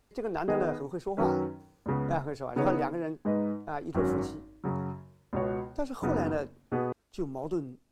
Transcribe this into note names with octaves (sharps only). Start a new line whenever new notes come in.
D#3 B3 G#4 D#5
F#2 D#3 F#3 C#4 B4
C#2 C#3 B3
C#3 B3 D#4 G#4 C#5
G#2 G#3 D#4 B4 D#5
G#1 F#2 F#3 C#4 F#4
F#2 C#3 F#3
C#2 B2 B3 F#4 C#5
F#1 F#2 C#3 B3 D#4
B2 B3 G#4 B4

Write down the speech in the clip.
这个男的呢很会说话，哎，很会说话。然后两个人啊一对夫妻，但是后来呢就矛盾。